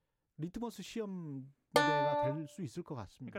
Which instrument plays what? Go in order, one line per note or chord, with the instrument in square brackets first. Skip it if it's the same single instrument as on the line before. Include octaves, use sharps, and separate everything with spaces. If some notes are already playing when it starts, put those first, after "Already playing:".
[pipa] D4